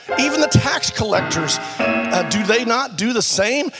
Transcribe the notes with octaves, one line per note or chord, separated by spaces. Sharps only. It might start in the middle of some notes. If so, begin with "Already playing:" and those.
G#4 C5 F5 A5
A#1 D#3
A2 A#3 C#5 E5 D#7 E7